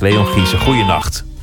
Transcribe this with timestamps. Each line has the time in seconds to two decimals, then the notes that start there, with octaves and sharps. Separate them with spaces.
0.12 F#3 C5
0.38 A3 A#4
0.60 A#4
0.65 A2 A4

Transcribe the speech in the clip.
Leon Giese, goeienacht.